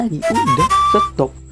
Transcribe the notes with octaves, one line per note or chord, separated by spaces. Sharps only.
E5
A#5
C#6
C6
D6